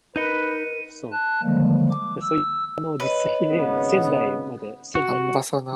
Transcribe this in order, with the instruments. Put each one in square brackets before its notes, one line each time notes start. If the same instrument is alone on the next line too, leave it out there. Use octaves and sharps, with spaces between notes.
[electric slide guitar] D#4 D#5 [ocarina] A#4 [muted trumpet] B4 [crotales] C#7 D#7
[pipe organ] A5 F#6
D3 D#3 F3 G3 G#3 A#3
D6
E6
[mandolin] B4 [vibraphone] C#5 D#5
[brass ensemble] G#1 C#3 B3
[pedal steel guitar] F#4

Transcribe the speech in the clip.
そう,、そういう、あの、実際にね、仙台まで、仙アン台かバサダー。